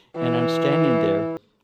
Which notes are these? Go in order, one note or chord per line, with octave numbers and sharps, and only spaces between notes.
E3